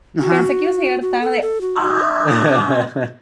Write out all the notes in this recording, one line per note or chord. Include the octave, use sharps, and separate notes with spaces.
F#4
F#4
A4
A4
F#4
F#4
E5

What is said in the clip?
ajá. pensé que ibas a llegar tarde. ¡Ah!